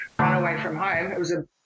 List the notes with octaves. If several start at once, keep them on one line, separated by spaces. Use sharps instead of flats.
D3 E3 A3 D4